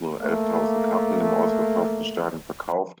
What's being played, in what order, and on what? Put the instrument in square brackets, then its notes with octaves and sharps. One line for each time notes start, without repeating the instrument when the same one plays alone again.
[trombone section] A3 A#3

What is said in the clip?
nur 11.000 Karten im ausverkauften Stadion verkauft.